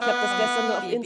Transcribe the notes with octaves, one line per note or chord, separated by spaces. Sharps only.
B3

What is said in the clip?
Ich habe das gestern nur auf IBB.